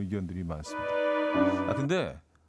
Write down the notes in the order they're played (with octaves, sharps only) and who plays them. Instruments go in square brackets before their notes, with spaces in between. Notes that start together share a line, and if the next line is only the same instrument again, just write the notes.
[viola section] D#4 B4 D5
[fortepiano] F#2 D4